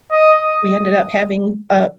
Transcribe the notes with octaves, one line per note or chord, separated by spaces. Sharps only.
D#5